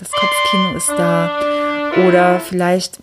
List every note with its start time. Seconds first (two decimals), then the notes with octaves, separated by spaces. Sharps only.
0.13 D5 C6
0.89 D4
1.91 E3 C4 E4 F4 A4 B4